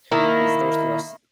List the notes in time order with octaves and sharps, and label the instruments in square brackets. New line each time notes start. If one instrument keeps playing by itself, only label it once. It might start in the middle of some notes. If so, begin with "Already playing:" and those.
[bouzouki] D#3 A#3 E4